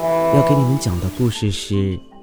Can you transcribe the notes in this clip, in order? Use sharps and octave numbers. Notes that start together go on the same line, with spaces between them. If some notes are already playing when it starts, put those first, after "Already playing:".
Already playing: E3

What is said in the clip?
要给你们讲的故事是